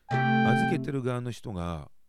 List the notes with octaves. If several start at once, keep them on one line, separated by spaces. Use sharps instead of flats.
C3 A3 G4 G5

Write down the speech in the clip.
預けてる側の人が